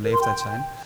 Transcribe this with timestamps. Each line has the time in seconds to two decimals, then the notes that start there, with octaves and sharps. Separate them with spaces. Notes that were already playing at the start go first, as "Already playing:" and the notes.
0.04 A#4
0.13 C6
0.22 G5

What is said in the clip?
leeftijd zijn.